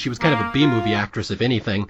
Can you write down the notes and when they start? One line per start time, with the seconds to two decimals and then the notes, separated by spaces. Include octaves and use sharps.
0.19 A#3
0.59 F4